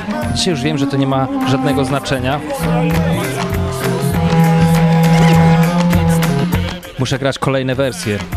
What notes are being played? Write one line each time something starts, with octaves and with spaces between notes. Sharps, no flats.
G#3
A#3
C#4
C#4
C4
C4
C#4
C4
E3
A#2
C3
C3
C#3
E3
E3
E3
F3
E3
C#3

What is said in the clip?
Dzisiaj już wiem, że to nie ma żadnego znaczenia. Muszę grać kolejne wersje.